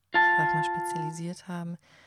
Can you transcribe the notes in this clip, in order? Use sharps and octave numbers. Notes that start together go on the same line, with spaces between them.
F4 A5